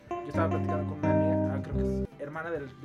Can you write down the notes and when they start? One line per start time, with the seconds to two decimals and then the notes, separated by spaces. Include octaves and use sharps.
0.11 F4
0.34 G2 G3 C#4 D#4
0.51 F4
0.69 F4
1.02 G2 D#3 G3 C4 D#4
1.72 C2 C3 G3